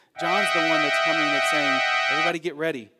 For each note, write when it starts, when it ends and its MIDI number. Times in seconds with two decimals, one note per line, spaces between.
0.17 2.29 75
0.17 2.29 76
0.17 2.29 78
0.17 2.29 79